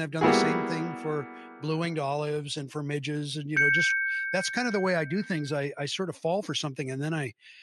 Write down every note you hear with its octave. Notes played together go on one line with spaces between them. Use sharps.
G3 A#3 B3 E4 F#4 G#4
G6 C#7